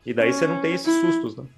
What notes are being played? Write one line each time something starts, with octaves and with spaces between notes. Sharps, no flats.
C#4
E4